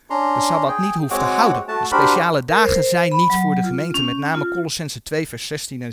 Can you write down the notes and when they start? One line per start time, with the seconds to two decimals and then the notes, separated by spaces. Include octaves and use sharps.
0.10 C#4 D4 A#5 C6
0.68 G#4 G5
1.11 G#3 C4 F#4 C#5 F#5 D6
1.68 A3 F#4 A5
1.92 D4 F#4 G4 A#4 C5 B5
2.49 A#4
2.62 C5
3.11 B5
3.30 F#3
3.64 F4
3.94 C#4
4.35 F4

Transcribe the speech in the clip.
de Sabbat niet hoeft te houden. De speciale dagen zijn niet voor de gemeente, met name Colossense 2, vers 16 en